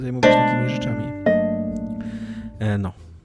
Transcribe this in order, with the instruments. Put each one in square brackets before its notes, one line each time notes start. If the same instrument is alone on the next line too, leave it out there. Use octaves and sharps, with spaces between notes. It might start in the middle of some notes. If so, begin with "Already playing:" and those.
[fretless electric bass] B2 G#3 A3 [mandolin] D4 [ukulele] C5 D5 D#5
[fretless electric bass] F#3 A3 A#3 [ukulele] D#5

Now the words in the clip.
zajmować takimi rzeczami. E, no,